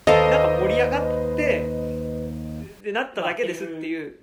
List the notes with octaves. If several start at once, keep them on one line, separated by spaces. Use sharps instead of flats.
D#2 A4 B4 C5 D5 D#5 F5